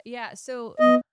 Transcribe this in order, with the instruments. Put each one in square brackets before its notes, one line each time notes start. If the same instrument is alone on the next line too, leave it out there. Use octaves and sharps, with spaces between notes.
[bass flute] B3 [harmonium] D#5